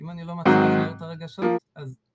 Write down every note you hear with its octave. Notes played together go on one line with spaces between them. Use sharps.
G#2 D#3 F#3 C4 F#4
F3 A#3